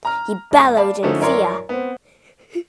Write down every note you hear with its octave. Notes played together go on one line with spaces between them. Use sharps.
A#5 F6
D#1
D5 F5 A5 B5
D3 F3 A3 C#4 D#4
F#2 E4 A#4 C#5 D5 C6
B3 C4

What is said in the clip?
He bellowed in fear.